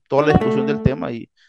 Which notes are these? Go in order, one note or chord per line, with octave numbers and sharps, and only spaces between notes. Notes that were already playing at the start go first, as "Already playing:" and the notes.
D4
F#4
A3